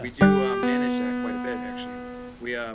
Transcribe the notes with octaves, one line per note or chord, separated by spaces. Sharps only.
G1 G3 G4 F#6
B3